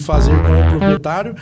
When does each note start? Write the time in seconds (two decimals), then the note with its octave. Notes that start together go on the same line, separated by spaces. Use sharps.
0.13 A#1
0.30 E2
0.43 E2
0.81 G3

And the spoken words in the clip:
fazer com o proprietário.